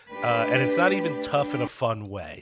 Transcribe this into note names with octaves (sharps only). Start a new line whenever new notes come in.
A3 D4 G4 B4
G3 D4 G4 B4